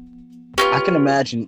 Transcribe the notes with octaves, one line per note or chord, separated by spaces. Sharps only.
C#4 D#4 F4 G4 B4